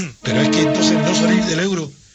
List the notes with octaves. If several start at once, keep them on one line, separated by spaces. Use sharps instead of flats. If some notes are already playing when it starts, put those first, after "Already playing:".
A3 D#4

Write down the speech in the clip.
Pero es que entonces no salir del euro